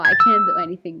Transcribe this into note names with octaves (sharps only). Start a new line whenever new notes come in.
G#6
A6
E6